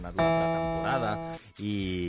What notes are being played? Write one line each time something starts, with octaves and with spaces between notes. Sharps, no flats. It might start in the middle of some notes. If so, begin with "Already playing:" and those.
E3